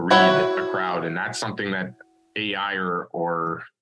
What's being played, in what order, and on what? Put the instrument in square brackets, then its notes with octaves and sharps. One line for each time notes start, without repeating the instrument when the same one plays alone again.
[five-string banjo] E4 F#4 C#5 E5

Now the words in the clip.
read a crowd, and that's something that AI or or